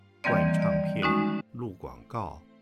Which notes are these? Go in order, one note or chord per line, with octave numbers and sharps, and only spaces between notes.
D#3 E3 G3 A#3 C4 D5
D5
G#3 C#4 D#4 F#4